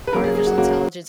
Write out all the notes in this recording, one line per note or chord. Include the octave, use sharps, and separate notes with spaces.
B4
C#3 F#3 A#3 A#4
G#4
G#4
F#4
C#3 F#3 A#3 F#4